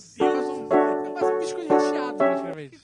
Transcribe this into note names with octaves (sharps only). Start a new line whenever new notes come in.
D4 F#4 A4
D4 F#4 A4 C#5 E5
F#4 A4 C#5
D4 F#4 A4 C#5
C#4 G4 C#5 E5